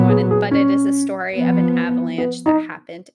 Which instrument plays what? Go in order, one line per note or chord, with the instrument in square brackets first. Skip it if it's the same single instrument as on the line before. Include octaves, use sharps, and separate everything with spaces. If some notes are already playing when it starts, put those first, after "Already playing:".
Already playing: [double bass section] A#2 F#3 B3
[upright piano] G#4
G#4
C#4
[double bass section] F3 B3
[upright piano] B3
D#4